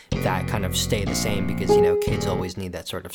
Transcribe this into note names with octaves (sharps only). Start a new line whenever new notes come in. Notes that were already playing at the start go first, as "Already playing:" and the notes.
F1 B2
A#1 C3
G#4
D#1 G2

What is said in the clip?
that kind of stay the same because, you know, kids always need that sort of